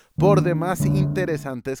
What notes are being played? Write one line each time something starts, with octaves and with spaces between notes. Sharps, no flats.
D#3 A#3 D4
D3 G#3 D4